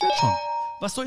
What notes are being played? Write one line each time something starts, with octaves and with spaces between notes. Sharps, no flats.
G#5
D5
A#5